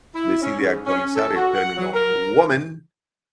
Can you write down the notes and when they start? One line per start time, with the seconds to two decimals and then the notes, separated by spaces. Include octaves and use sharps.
0.14 E4
0.42 C#4
0.60 G#2
0.87 C#4
1.15 A4
1.36 F#4
1.54 F#5
1.77 F#3
1.93 A#4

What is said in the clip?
decide actualizar el término woman.